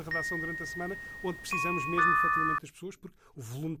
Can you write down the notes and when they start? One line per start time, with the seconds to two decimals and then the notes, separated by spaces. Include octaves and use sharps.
0.11 A#6
1.51 C#6 D#7
1.98 D6 D#6 F#6 A6